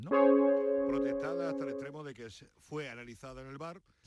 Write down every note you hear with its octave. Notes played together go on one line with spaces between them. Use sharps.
C#4 G#4 C5 C#5